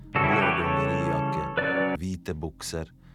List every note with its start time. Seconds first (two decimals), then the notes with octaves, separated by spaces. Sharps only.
0.15 C#3 E3 G3 C#4 F#4 A4
0.24 E4 G4
0.33 F#4 A4
0.42 G4 B4
0.51 A4 C#5
1.57 F#3 C#4 B4 D5